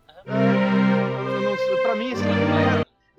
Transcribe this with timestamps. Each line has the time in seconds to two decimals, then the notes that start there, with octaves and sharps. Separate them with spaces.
0.25 C3 G3 C4 A#4
1.18 C5
2.12 G2 D#3 A#3 D5
2.43 D#5